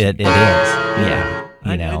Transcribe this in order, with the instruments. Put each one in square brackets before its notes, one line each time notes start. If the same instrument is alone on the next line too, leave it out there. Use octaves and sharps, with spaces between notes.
[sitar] A2 C#3 F3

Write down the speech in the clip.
it. It is. You know, yeah. I, you know.